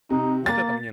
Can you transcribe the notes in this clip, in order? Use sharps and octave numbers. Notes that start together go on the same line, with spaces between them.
C3 D#4
A#3 A6